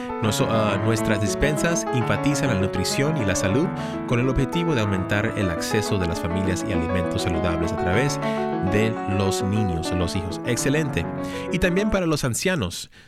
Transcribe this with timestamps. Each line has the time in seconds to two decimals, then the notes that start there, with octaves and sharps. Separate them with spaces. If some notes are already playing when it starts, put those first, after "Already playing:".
Already playing: B3
0.09 A4
0.24 C#3
0.38 F#2
0.53 G#3
0.68 A2
0.83 E4
0.98 A3
1.13 A3
1.27 F#3
1.42 G#3
1.57 E4
1.72 A3
1.87 G#4
2.01 D3
2.16 C#4
2.31 C#3
2.46 F#2
2.60 F#3
2.75 G#4
2.90 G#3
3.05 C#3
3.19 D4
3.34 C#5
3.49 D3
3.64 E2
3.79 A3
3.93 E4
4.08 F#3
4.23 E4
4.38 B3
4.53 A4
4.67 E3
4.82 G#2
4.97 E3
5.12 D4
5.27 E4
5.41 D5
5.56 B3
5.71 G#4
5.86 A3
6.01 G#4
6.15 D4
6.30 A3
6.45 E3
6.60 C#4
6.74 B3
6.89 C#5
7.04 E3
7.19 F#4
7.33 G#3
7.48 E4
7.63 A3
7.78 F#4
7.93 D3
8.07 C#4
8.22 A3
8.37 F#4
8.52 E3
8.67 C#4
8.81 F#3
8.96 F#4
9.11 F#3
9.26 F#4
9.40 B3
9.56 F#4
9.70 E3
9.85 D4
10.00 A3
10.15 G#4
10.30 E3
10.44 D4
10.58 D3
10.74 E2
10.88 C#3
11.04 F#2
11.18 C#4
11.33 B4
11.48 F#3
11.62 D4
11.77 A3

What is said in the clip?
Ah, nuestras dispensas enfatizan la nutrición y la salud con el objetivo de aumentar el acceso de las familias y alimentos saludables a través de los niños, los hijos. Excelente. Y también para los ancianos.